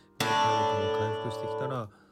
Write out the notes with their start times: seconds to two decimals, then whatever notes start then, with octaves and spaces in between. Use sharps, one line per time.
0.20 A2 D4